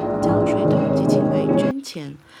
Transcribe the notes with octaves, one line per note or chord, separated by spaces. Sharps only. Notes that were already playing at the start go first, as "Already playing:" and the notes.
Already playing: A#1 G#2 E3
A#1 G#2 E3
C3 D#3 G#3 C#4
C3 D#3 G#3 C#4
E3 G#3 C#4